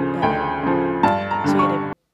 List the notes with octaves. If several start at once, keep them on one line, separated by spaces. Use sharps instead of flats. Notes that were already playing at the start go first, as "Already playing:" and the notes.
Already playing: D2 C#3 F3
D2 G5
C#3 F3
G2 A5
A#5
D3 G3
C#6